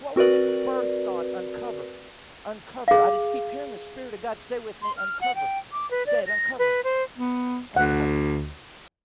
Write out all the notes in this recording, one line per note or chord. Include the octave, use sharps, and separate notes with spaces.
C4 F#4 A#4 B4 D5
G#4 F5
C6
F6
F#5
G5
D6
B4
D5
A#6
B4
C5
B3
D2 F#5